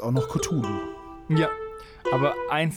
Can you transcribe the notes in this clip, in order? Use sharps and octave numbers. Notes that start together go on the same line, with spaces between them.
A4
G4
E4 G4
A4
F4 B4